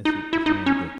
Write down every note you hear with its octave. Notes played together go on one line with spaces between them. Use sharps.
D#4
E4
D#4
C#4